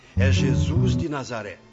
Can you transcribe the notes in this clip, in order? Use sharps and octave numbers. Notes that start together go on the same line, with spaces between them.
F#2
D3 F#3
E2
B2 F#3